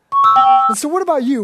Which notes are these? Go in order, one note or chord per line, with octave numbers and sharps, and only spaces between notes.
C#6
E6
G5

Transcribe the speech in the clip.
And so, what about you?